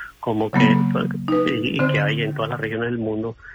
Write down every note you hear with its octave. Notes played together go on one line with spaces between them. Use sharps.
C#3 F#3 A#3 B3
D#4 B4
D3 C4 C5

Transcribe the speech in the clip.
como que y que hay en todas las regiones del mundo